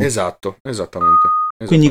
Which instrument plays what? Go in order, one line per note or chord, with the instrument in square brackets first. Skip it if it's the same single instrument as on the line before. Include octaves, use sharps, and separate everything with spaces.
[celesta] D#6